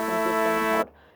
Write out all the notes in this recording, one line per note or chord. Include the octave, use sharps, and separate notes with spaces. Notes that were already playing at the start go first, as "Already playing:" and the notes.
Already playing: A3 E4